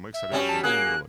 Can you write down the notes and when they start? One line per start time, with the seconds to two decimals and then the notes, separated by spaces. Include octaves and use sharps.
0.14 E5
0.32 F#3 G3 C#4
0.49 A5
0.63 A#3 G#4 F#6